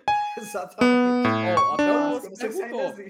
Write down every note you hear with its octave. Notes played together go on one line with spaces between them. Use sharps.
G#5
B3
A2
C#6
D4